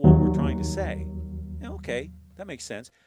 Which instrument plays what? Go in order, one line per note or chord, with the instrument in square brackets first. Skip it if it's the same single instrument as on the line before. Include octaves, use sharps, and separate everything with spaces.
[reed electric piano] D#2 F#3